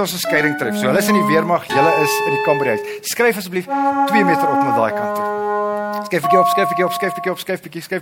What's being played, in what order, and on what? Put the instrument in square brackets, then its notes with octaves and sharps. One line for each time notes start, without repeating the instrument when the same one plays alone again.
[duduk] D4 [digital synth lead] E5
[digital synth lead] F#5
[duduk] G#3
[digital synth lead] C6
[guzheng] F#4 G#5 [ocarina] G#4 [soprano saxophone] A5
[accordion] C#4
G#3
[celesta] F5 C#6